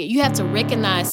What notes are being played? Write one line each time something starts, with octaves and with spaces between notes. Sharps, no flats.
A2 D3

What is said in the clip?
it. You have to recognize